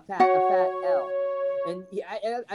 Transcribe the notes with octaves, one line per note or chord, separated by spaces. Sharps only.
F#4 C#5 F#5